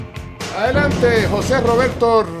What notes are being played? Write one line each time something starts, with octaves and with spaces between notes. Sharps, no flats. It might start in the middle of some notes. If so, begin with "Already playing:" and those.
F1 F#2 E3 F#3